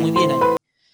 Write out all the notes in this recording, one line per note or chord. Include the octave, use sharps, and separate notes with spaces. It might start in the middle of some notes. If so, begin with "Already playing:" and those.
Already playing: A2 E3
C5 C6
B4 B5